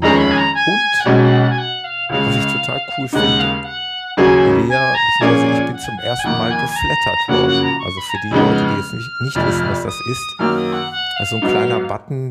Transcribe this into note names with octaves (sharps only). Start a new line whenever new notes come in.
F2 D#3 G#3 C#4 G#4 A#5
C#6
B5
G#5
A#5
G#5
F#5
B1 B2 G#3 C#4 G#5
F#5
F#5
G#5
F#5
F5
C#2 C#3 G#3 F5
D#2 C#3 G#3 D#4 F#5
F5
F#5
D#2 C#3 F#3 C#4 G#4 G#5
G#5
A#5
A#2 F3 A#3 C#4 G#4 G#5
F#5
G#5
F#5
G#5
F2 D#3 A#3 F#5
G#5
G#5
A#5
C#3 F3 A#3 C#4 F#4 F#5
F#5
A#5
C#6
B5
A#5
G#5
F2 C#3 G#3 B3 D#4 B5
F6
F6
F1 F2 F3
D#6
F#2 D#3 A#3 F6
D#6
F#5
F#5
F5
G#2 F#3 B3 D#4